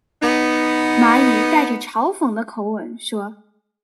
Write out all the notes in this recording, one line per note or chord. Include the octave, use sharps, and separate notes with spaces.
B3 D#4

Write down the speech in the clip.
蚂蚁带着嘲讽的口吻说